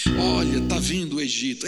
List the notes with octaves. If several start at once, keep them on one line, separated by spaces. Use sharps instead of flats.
B1